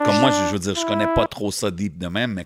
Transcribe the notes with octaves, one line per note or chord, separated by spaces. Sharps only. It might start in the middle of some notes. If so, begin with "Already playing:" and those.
Already playing: D4
E4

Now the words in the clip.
Comme moi, je, je veux dire, je connais pas trop ça deep de même, mais